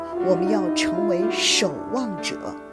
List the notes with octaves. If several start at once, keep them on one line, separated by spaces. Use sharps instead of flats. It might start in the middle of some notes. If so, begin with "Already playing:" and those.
F4
F#4
D#4
F4
D#4
D#4
F4
F#4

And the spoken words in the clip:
我们要成为守望者，